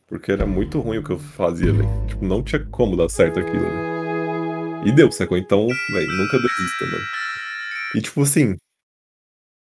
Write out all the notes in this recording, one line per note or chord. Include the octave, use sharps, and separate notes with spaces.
D3
G#1
E3 G#4
F6 B6 D7 E7
E6 G6 D7 D#7
E6 F6 G6 G#6 A#6
E6 F6 A6 A#6
C#7 D7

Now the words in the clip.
Porque era muito ruim o que eu fazia, velho. Tipo, não tinha como dar certo aquilo, velho. E deu, sacou? Então, velho, nunca desista, mano. E tipo assim.